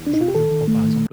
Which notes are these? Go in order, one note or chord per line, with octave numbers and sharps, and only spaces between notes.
D4
D#4
F4
G4
D#3 A4
D#3
A3
D#3